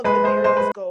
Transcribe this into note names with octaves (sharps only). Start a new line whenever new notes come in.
G#3 B4
G#3 C5
G#3 C5
B4